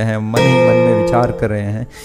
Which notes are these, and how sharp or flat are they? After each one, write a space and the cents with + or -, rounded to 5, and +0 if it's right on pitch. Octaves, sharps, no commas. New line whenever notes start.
F3 -25 A#4 +0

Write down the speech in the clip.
हैं, मन ही मन में विचार कर रहे हैं,